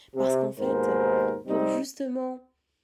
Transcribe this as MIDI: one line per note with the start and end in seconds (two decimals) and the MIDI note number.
0.16 0.46 48
0.59 1.36 39
0.59 1.36 44
0.59 1.36 47
0.59 1.36 70
0.59 1.36 72
1.47 1.76 48
1.47 1.76 55
1.47 1.76 60
1.47 1.76 63
1.47 1.76 67